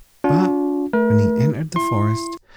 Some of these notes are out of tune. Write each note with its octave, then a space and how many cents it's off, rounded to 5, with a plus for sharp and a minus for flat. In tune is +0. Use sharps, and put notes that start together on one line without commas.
D4 -40 F4 +45
A3 +0 A#4 +40
E4 +30 C6 +30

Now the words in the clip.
But when he entered the forest,